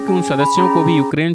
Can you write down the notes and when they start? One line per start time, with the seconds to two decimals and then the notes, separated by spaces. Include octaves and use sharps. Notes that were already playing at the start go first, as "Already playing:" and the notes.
Already playing: C#4 G#4
0.08 G#5
0.40 B5
0.57 C#4 G#4 A#5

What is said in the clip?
के उन सदस्यों को भी यूक्रेन